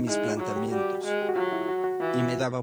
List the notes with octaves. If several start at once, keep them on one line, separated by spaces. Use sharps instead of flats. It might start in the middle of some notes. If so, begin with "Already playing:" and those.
Already playing: D#4
G#3 E4
F4
F#3 F#4
G4
G3 F#4
G#3
G4
F#4
F#3 F4
E4
F#4
F#4
E3 F4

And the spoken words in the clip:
mis planteamientos y me daba